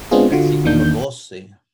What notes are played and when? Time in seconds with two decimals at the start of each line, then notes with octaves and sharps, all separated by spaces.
0.11 G#3 B3 C4 D4 F4 G#4
0.32 D3 F4 F#4
0.65 E2 D#3 A#3 D4 G6